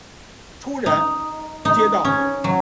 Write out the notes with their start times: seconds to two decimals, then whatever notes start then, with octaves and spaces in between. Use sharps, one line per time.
0.86 D#4
1.65 D#4
2.05 C#4
2.44 F#3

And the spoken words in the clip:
突然接到，